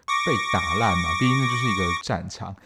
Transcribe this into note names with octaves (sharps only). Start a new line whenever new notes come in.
C#6 D6 A#6